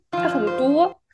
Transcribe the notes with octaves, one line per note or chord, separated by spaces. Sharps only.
G2 F3 F4
C5